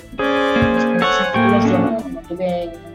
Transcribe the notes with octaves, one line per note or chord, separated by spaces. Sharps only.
C#4 G#4 C5 D5 G#5
A#3
A4 C#5 F#5 C#6
A2 A3 A#3 G5 C#6
C#4 D4 F#4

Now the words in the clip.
mis primeros artículos yo no, tuve